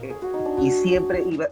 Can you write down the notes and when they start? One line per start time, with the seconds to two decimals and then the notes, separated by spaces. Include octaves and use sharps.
0.10 G#4
0.22 F#4
0.34 D#4
0.45 D4
0.57 F#4